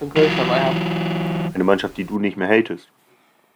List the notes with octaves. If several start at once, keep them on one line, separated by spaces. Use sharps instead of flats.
E3 F#3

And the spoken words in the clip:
wir einen Kölsch dabei haben. Eine Mannschaft, die du nicht mehr hatest.